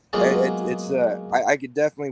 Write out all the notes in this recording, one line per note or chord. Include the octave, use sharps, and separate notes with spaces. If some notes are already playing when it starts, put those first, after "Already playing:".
F#3 G#3 A#3 B3 F4 G#4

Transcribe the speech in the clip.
It, it's uh, I, I could definitely.